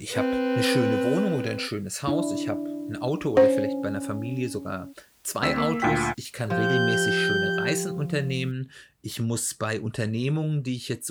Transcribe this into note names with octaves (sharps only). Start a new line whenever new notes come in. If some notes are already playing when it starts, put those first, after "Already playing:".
C4 B4
D4 E4
C#4 C5
D2 C4 E6 B6
A#3
D2 A#2 F4 G5 B6
F3 G4 G6